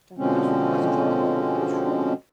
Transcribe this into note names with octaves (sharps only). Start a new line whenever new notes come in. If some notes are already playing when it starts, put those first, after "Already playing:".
B2 D3 F3 G#3 C4 C#4